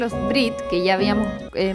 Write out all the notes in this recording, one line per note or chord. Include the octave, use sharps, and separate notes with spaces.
D#2 C#3 G#3 B3 C#5
C#5
D#2 C#3 G#3 B3 D#5